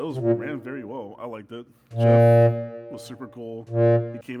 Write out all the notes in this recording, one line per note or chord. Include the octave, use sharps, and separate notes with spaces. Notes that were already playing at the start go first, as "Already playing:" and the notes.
C3
A#2
A#2
A#2